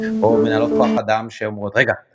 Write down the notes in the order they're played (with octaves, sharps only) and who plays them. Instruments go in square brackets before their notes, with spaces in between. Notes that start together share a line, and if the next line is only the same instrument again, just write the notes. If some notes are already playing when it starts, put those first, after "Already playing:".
Already playing: [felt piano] A3
D4 A4
A3